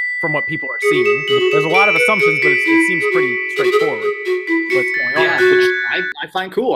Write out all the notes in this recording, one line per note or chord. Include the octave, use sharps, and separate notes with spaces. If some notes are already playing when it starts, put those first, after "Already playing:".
Already playing: B6
G#4 C#7
F#4
G#4 E7
G#4 F#7
F#4
G#4 E7
G#4
A4 D7
B4 C#7
G#4 C#7
F#4 B6
E4
G#4
F#4
G#4
F#4
G#4
A4
G#4
F#4
E4 B6
F#4 C#7
A6
F#4 G#6
F#4 F#6